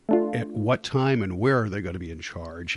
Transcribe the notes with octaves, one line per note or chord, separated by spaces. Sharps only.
A3 D4 F4